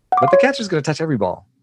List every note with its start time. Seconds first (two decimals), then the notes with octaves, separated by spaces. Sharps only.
0.12 F#5
0.17 D6
0.23 F5
0.28 C6
0.33 C#5